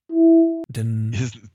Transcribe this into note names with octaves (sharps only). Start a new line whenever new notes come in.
E4